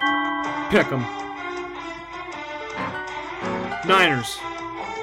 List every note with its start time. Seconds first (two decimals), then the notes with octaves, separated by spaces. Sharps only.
0.01 D4 G#5 C#6 G6 B6 G7
2.61 A4
2.77 G1 F#2 B2 C4 C5 C6
2.92 F#4 A#5 F#6 A#6
3.41 F#2 A2 F#3 B3 C#5
3.71 F5 G5 F#6 C7
3.87 A3 D4 G#4 A#4